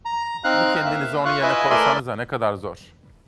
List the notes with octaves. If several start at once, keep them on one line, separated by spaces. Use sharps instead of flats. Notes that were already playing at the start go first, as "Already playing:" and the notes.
A#5
C4 D#4 F5 F#6
A#3 E5 F5
F4 F5 C#6 F#6
E4 B4 D#5 E5 G#5
A3 A#4 D5 E5 G#5 C6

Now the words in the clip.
Bir kendinizi onun yerine koysanız da ne kadar zor.